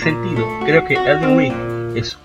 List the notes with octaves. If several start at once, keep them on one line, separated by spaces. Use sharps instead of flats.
A#2
A3
F#4
F#4
C4
A#2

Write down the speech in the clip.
sentido, creo que Elden Ring es